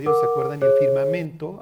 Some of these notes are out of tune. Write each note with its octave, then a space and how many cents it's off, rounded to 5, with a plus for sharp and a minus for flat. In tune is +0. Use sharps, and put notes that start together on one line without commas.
A#4 +0 F#5 +0 D6 +0
G#4 +0 C#5 -30